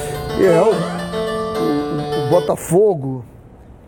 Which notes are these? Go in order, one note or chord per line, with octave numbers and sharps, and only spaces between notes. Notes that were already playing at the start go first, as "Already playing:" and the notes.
Already playing: D3
C5
A3
E5
F3 D5
D5
A3
D5
D3 C5
D3
A4
B4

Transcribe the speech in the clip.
É, o, o, o Botafogo